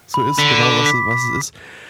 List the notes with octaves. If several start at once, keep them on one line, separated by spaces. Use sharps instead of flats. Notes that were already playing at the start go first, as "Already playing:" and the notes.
B5
D3 B6
D6
B6
B6